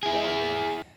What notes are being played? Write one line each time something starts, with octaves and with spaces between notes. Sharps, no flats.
E4 G#4